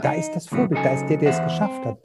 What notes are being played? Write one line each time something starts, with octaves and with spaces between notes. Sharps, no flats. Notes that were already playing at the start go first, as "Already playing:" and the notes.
D#4
D#2 A2 C#3 F#3 G3 A3
C#3 F#3 D#4 A4 G#5
E2 E3 C5 E5 F#5
C4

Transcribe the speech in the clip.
Da ist das Vorbild, da ist der, der es geschafft hat.